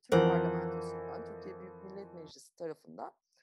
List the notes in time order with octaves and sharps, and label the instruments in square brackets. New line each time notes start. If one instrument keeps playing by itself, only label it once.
[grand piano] F2 E3 F3 [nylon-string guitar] A#4 C5 F#5